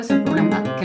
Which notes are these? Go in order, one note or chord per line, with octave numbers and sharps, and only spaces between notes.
G#3 C#4
C#4
D#4
G#3
G#4
C3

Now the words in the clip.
es el problema, que